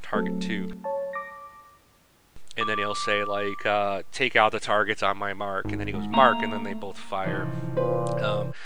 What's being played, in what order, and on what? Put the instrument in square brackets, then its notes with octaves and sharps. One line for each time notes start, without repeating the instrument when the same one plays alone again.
[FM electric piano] F#3 A3 C4 A4
C#5 A5
D6 A#6
[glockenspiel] D6
[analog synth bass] G#1
[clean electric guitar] G#2
[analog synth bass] A3 [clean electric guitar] A#3 A#5
[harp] A1 C3 E3 [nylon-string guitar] F3 D#4
[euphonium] A#2 [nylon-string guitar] B4 [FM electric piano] C5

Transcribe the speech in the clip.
target two. And then he'll say like, uh, take out the targets on my mark, and then he goes mark, and then they both fire. Um,